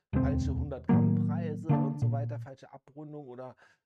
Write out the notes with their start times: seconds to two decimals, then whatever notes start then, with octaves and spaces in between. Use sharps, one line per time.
0.13 E1 D2 G#3 C4
0.89 A2 D#3 F#3 A#3
1.69 D3 A#3 D4
2.02 A#2